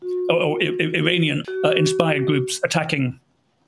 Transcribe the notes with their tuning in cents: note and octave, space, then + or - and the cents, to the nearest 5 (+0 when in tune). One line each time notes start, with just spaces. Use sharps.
F#4 -40
F#4 +35